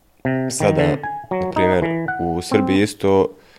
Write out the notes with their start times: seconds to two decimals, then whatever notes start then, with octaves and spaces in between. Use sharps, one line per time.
0.25 C3
0.60 D#3
0.79 D3
1.03 G#5
1.31 F#3
1.56 D#4
1.82 E3
2.08 F#5
2.51 C4